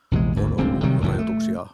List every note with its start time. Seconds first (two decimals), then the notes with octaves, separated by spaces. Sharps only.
0.11 A#1 E2 C3 G#3
0.36 G#1 D2 G#2
0.57 D1 C#2 D3 C4
0.83 C3 D#3 F#3 G3
1.01 F1 C#2 A2 E3
1.18 A3